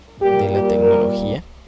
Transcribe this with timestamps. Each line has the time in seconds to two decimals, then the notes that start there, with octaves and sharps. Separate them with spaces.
0.21 A#2 G3 A#3 G4
0.52 G4
0.83 A#4